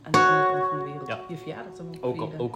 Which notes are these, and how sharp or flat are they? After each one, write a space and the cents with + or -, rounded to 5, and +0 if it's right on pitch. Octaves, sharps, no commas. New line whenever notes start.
F#4 +0 C#5 +0